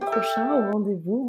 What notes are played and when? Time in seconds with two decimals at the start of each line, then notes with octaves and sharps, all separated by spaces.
0.01 G4
0.07 E5
0.12 A4